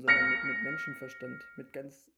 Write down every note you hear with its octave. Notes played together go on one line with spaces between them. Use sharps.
F6 A#6 C#7